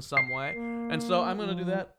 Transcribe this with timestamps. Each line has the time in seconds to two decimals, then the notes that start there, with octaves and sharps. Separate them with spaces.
0.17 C7
0.53 A#3
1.39 F3